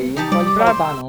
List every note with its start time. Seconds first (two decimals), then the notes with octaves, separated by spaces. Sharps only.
0.16 D#4 G4 A5
0.32 G3 D5
0.66 C5
0.85 E6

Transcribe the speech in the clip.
aí não pode pra, faltar, não.